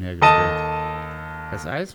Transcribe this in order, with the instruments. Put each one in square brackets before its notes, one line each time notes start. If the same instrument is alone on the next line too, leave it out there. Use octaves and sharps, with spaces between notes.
[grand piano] D#2 A4 D#5 A5 D#7